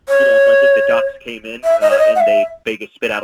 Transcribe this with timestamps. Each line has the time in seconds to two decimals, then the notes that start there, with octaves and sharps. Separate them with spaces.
0.09 C#5
1.64 E5
1.82 D#5
1.91 C#5
1.99 D#5
2.16 F#5
2.20 E5